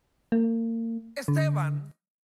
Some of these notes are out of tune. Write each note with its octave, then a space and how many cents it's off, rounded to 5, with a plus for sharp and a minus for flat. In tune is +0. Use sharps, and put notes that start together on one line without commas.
A#3 -35
D3 -25